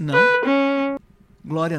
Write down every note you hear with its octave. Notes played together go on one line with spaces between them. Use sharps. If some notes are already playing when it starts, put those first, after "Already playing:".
B4
C#4